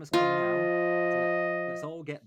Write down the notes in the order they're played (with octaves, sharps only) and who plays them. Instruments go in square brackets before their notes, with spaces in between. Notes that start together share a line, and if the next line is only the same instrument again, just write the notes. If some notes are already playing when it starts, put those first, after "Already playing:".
[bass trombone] F3 [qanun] F4 [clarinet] D#5